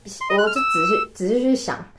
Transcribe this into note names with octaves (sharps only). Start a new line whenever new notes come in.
C6
D#5
F#6
F6
E6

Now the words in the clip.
我就仔细仔细去想，